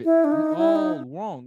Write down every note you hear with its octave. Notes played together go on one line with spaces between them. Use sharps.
E4
D4
D#4
E4
D#4